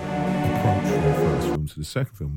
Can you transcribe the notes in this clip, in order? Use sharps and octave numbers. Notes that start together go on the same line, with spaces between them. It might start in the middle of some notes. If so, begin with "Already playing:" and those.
Already playing: D#2 D3 F#3 D4
F#4
D#2 D3 F3 B3 G#4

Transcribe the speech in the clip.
approach from the first film to the second film.